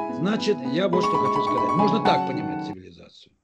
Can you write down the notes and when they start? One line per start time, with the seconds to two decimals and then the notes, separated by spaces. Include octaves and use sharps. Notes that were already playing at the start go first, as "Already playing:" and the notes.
Already playing: G#3 E4 G#5 B5
0.09 B3
0.37 B3
0.65 B3
0.93 G#3 B5
1.03 C#6
1.14 B5
1.20 G#3 C#6
1.36 B5
1.47 D#4 C#6
1.57 B5
1.69 C#6
1.77 C#3 G#5 B5
2.05 F#3 F#5 A5
2.33 D#3